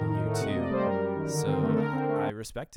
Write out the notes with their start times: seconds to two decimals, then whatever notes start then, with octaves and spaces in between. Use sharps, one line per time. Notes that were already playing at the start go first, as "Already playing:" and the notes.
Already playing: A2 D#3 A#4
0.09 D#4
0.25 A3
0.34 F#5
0.40 C3
0.47 D#5
0.55 A#3 D5
0.71 G3 C5
0.85 F#2 A#4
1.01 G3
1.16 D#3
1.32 D3
1.47 C4
1.62 A3
1.73 A4
1.77 D3 A#4
1.93 C4
2.08 A3